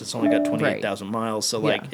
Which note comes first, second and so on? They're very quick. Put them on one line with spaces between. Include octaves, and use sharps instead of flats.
D4 E5 D5